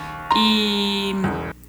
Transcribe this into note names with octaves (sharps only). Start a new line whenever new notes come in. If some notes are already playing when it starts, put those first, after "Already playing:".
Already playing: D#2 C#6
A#5 C6
E1 E2 C#3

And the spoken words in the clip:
Y